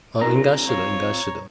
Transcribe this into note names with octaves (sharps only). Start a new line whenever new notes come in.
C4 D4 E4 F#4 G#4 A#4 A#5
C4 F4 C#5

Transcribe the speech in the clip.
呃，应该是的，应该是的。